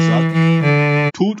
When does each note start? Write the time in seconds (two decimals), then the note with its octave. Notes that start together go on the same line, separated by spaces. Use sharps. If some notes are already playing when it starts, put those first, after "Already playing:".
Already playing: E3
0.33 E3
0.63 D3